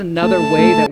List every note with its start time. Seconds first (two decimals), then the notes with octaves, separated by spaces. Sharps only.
0.21 A3 A5
0.58 A3